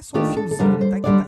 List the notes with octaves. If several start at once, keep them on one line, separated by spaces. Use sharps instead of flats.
D#3 A3 D4 F4 G4
A4
A4
F2 D3 G3 A#4
C5
D3 G3 D5